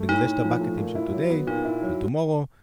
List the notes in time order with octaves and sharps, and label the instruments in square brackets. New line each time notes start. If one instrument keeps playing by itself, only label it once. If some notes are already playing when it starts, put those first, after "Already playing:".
Already playing: [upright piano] A3
[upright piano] A2 [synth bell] D#4
[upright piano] A2
F3
A3
A#2
E4
F#3
B3
[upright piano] A#2 [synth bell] D#4
[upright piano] E4
F#3